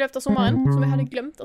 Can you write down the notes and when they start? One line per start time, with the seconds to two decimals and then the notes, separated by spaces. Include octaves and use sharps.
0.29 G#3
0.38 G3
0.47 A#2
0.56 C4
0.65 C#3